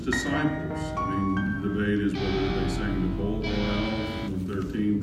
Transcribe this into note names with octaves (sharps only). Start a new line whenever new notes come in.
A#6
D#3
D#3
C#6
G6
F1 E4 G4
A#3 E4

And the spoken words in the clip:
disciples. I mean, the debate is whether they sang the whole Hallel, 113